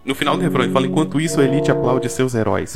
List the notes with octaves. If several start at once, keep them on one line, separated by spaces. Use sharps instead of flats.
C#3 F#3
D3 F3 A#4 E5